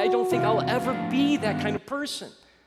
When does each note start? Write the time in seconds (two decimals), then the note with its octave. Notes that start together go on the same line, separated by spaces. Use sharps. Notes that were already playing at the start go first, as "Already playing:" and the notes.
Already playing: F#4
0.31 E2 C3 E3 F4
0.84 A2 F3 A#3 D4
1.38 G2 D#3 G#3 B3 D4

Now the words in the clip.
I don't think I'll ever be that kind of person.